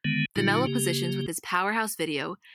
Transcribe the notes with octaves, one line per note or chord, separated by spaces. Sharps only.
D3 D#3 G#3 B3
A#2 D3 F#3 D#4 F4
C#3 A#3 G4